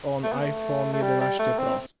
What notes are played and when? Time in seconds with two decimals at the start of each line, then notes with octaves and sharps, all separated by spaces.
0.23 A3
0.32 B3
0.40 A3
0.93 A3
1.01 G3
1.21 G3
1.39 A3
1.58 C4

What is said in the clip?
on iPhone 11 Pro.